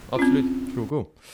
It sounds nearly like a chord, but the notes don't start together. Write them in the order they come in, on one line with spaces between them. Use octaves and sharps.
F4 C#4 C4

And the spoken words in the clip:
absoluut. Cool, cool.